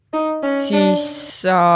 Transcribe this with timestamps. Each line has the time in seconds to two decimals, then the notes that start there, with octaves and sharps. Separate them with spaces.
0.13 D#4
0.43 C#4
0.72 D4